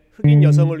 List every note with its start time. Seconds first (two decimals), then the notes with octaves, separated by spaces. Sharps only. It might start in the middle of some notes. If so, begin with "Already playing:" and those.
0.24 D3